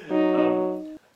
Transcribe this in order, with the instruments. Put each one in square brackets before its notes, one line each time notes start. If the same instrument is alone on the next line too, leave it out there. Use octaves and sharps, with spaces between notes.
[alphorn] F#3 [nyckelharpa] D#4